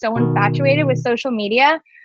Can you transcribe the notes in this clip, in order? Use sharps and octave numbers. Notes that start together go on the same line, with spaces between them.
B2 D#3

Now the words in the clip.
so infatuated with social media